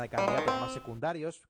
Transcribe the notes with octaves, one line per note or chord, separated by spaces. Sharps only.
G3
G#3
D#3
C4